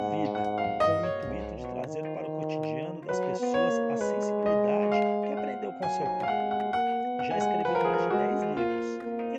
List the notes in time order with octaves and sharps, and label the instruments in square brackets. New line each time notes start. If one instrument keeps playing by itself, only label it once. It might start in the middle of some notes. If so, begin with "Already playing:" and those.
Already playing: [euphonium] G#2 [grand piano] F#5 G#5
[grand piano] F#5
F5
D#5
C#5
[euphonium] G#2
B2
D#3
D#3
[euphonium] F#3 [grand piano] B4
[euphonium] B3
[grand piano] C#5
[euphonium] A#3
[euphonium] G#3 [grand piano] B4
[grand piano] D#5
F5
F#5
[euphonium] F#3 [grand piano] G#5
[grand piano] G#5
F5
[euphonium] G#3 [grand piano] F#5
[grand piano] F#5
[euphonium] A#3 [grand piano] F#5
[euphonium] B3
[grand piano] F#5
[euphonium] G#3 [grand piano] G#5
[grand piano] F#5
[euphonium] F3 [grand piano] B4
[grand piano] A#4
G#4
A#4
[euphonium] G#3 [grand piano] F#4
[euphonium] A#3 [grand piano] F4
[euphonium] A#3